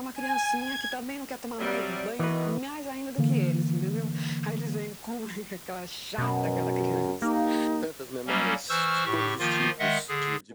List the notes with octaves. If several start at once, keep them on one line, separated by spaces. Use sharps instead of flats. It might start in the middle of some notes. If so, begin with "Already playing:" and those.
G#5
G#6
C3 F#3 G3
B2 D#3 E3 B4
D3 E3 A#3
F#2 B2
A#3 D#4 G4
F#3 G3 A#3 C#4
E3 C5 C#6 E6 F6
A2 G4 C#6
D#3 F3 A#3 F4
D#3 G#3 D#5 E5 F#5
D3 G#4